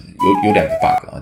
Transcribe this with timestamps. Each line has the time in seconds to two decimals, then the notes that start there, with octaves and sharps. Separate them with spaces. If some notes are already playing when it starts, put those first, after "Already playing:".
0.20 B5
0.35 G#5
0.43 F#5
0.50 G#5
0.59 C#5
0.69 E5
0.80 F#5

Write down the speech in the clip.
有有两个 bug 啊。